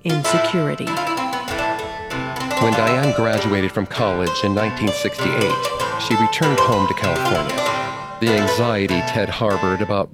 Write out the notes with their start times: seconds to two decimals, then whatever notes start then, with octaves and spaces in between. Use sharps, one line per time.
0.09 F4
0.24 A2 F3 A3 E4
0.87 D3 A3 E4
0.97 F4
1.07 E4
1.17 C4
1.33 B3
1.48 A2 E3 A3 C4
1.58 D4
1.79 A3
2.10 C3 E3 A3
2.36 B3
2.40 C4
2.51 D4
2.57 C4
2.61 D4
2.72 D3 G3 F4
2.87 E5
3.03 D5
3.33 A2 G3
3.96 D3 G3
4.27 C5
4.57 B2 A3
4.87 D5
5.18 C3 G3
5.41 B4
5.50 C5
5.65 D5
5.80 A2 E3 C5
6.11 A4
6.42 A2 E3 G3 B4
6.58 C5
6.72 B4
7.04 C3 G3
7.16 G4
7.25 F4
7.35 E4
7.49 C4
7.58 D4
7.65 A2 G3 C4
8.26 A2 F3 A3 B3
8.37 A4
8.48 B4
8.89 B2 A3
9.50 D3 A3